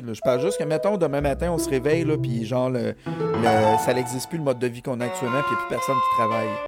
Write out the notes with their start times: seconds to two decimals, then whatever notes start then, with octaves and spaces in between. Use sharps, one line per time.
0.22 E5
0.37 B4
0.72 D#5
1.21 B1
1.57 E4
1.92 C3
2.19 C3
3.06 E3
3.20 A4
3.34 A2
3.46 F#5
3.63 A5
5.00 F#3
5.27 F4
5.77 C5
6.31 D4